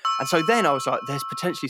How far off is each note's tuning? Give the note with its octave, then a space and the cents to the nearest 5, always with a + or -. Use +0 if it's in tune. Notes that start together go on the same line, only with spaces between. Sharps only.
C#6 -30 E6 +0